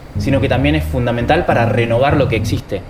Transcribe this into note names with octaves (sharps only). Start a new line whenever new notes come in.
F#1 D2 G2 G#3
D#2
E1 D4
A2 G#3 B3
F2 G#2 C#3 F3
G1 F#2 A2 B3